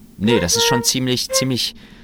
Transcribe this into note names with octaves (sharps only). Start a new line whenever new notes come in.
A#4
C5
A#4
C5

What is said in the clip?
nee, das ist schon ziemlich, ziemlich,